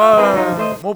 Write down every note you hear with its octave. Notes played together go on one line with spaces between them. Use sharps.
F4 E5 F5
C4 E4 G#4 A#4 B4 G5
F#3 G3 D#4 F4
A3 C5 D#5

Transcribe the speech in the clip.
euh, mon